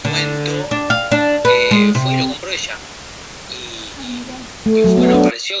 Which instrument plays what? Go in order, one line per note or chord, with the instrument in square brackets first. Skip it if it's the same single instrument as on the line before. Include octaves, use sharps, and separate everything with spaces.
[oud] D3
D4
F5
D4
B4
G#3
C3
[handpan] A3
F#3
B3
D4